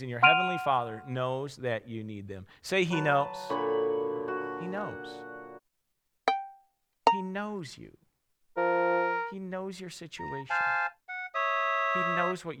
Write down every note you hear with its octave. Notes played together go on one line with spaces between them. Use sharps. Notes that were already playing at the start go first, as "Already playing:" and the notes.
F#5 C6 F6 D7 D#7 F7
F#3 B4 A5
A#2 D3 C#5 B5
F#4
F#5
G5
A#5
F3 A#4
A#5
C5 F5 G#5 A5
F#5
C#5 E5 D#6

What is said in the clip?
and your heavenly Father knows that you need them. Say, He knows. He knows. He knows you. He knows your situation. He knows what